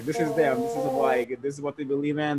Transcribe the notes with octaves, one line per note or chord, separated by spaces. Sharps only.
A#3
A3
A#3
C4
C4
A#3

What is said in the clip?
This is them. This is like this is what they believe in.